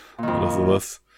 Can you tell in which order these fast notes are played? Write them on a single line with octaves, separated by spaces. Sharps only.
A#2 D#3 F2